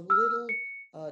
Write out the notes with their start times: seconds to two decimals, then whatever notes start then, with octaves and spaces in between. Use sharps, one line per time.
0.10 E6 F6
0.49 C#7